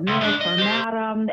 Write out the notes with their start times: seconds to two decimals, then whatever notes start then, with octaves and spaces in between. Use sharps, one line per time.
0.07 C#2
0.21 G#2 D4
0.41 D#5
0.58 G4 C5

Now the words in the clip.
miss, or madam.